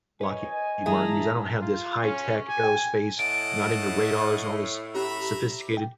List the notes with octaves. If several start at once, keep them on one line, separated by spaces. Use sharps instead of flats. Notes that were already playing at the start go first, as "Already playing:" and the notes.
B4 C#5 D#5 G#5
E2 G#2 E4 G#4 A5 A#5
F4
C#4
G#5
A2 D#5 F#5 A5 D7
C#4 G4 E5 A#5 B5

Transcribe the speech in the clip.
Lockheed Martin because I don't have this high tech aerospace. I'm not into radars and all this sophisticated.